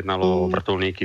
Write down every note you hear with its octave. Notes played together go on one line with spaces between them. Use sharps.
F#3 F#4